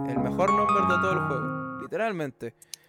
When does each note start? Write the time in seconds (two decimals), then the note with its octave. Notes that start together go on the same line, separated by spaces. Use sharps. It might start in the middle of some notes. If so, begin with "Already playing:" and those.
Already playing: C#3
0.16 C#2
0.48 G#3 C#6
0.69 D#6
0.79 F#2
0.90 F6
1.11 D#3
1.42 C4